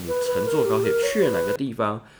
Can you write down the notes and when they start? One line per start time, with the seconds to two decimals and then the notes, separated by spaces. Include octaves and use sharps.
0.08 B4
0.27 B4
0.46 A#4
0.65 G4
0.84 A#4
1.03 C#5
1.23 B4